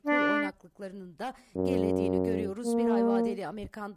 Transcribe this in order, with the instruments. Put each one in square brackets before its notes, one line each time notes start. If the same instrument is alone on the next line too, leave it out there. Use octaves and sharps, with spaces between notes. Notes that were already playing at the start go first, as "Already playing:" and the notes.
[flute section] D4
[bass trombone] F#2
A#3